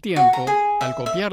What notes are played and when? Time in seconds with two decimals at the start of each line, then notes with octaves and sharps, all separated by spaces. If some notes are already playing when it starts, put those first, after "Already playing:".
0.16 F#4
0.33 A#5
0.47 G#4
0.81 E5
1.06 E5